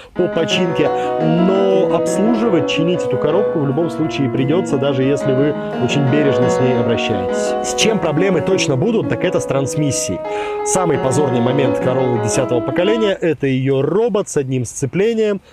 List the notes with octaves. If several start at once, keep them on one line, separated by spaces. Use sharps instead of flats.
G#3
G#3
F#3
B2
F#4
D#4
A#3
E4
B3
E3
D#4
F#3
E4
B2
C#4
C#4
B3
G#3
B2
B2
A#3
E4
A#2
A#2
E3
A#3
C#4
C#4
D#4
G#3
D#3
G#3
A#3
F#3
G#3
B2
F#3
A#3
D#4
F#4
B3
G#3
F#4
B3
F#3
F#3
C#4
F#3
E3
E3
E3
C#4
B3
B3
D#3
D#4
D#4
D#4
G#4
G#4
G#4
G#4
F#3
F#3
A#2
B3
C#4
F#3
G#4
G#3
E4
E4
E4
E4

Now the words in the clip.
по починке, но обслуживать, чинить эту коробку в любом случае придется, даже если вы очень бережно с ней обращаетесь. С чем проблемы точно будут, так это с трансмиссией. Самый позорный момент Короллы 10 поколения– это ее робот с одним сцеплением.